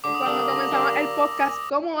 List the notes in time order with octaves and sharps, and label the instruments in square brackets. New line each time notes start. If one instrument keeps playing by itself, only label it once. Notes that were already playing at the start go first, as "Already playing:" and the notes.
[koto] D3 [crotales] D6
[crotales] D#6
[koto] G3 A#3 D4 [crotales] E6
[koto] D3 [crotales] A#6
[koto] G3 A#3 D4